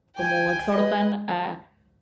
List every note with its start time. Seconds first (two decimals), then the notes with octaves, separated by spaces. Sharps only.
0.16 G5 G#5
0.71 B4 D#5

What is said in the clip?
como exhortan a,